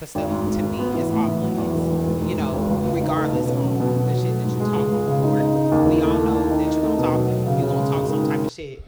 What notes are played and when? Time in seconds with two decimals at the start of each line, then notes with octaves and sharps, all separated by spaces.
0.15 G#1
0.30 G#2
0.47 G#1
0.63 G#1
0.79 B3
0.94 E3
1.11 A2
1.26 E3
1.42 F#3
1.58 E2
1.74 E1
1.90 E1
2.06 G#2
2.22 G#2
2.38 G#2
2.53 G#1
2.69 C#2
2.86 C#2
3.01 D#4
3.17 A3
3.33 B2
3.49 C#4
3.65 F#3
3.80 B2
3.96 F#3
4.12 F#3
4.28 A3
4.44 G#2
4.60 G#3
4.76 C#2
4.92 C#2
5.08 C#3
5.24 D#4
5.40 D#4
5.56 D#4
5.72 D#2
5.87 E4
6.03 A3
6.19 A3
6.35 D#3
6.51 D#4
6.67 D#4
6.83 A3
6.98 B2
7.14 F#3
7.31 F#3
7.47 C#3
7.62 C#3
7.78 G#3
7.94 G#1
8.10 D#3